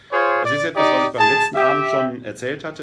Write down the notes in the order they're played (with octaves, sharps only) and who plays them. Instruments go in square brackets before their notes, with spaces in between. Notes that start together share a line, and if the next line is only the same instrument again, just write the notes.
[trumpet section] F4 G#4 C5 C#5
D5
D#4 G4 D5 D#5
G#4 A5
G4 E5